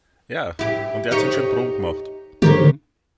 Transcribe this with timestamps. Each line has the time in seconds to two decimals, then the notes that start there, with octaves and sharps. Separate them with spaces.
0.59 E4 G4
1.11 D#4 G4 C#5
2.42 D3 G4 A#4 C#5